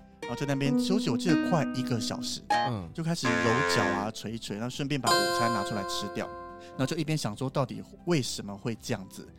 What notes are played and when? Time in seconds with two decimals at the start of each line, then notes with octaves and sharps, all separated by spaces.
0.22 A#4
0.66 B3
1.29 D#4
2.50 A#2 D#5 G#5
3.23 F2
5.07 F4 C5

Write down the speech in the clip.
然后在那边休息。我记得快一个小时，嗯，就开始揉脚啊，捶一捶，然后顺便把午餐拿出来吃掉。然后就一边想说，到底为什么会这样子？